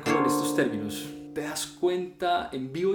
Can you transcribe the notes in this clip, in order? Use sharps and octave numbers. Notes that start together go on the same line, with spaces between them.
D3 A#3 F4 C5 C#5